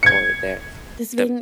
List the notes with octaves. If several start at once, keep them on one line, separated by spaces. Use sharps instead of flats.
G#6 C#7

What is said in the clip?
or there. Deswegen